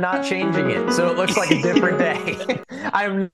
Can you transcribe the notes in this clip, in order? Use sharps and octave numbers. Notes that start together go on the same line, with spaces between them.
C#4
E3
F#3
G#3
A#3
B3
A#3
G#3
F#3
G#3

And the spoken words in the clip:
not changing it, so it looks like a different day. I'm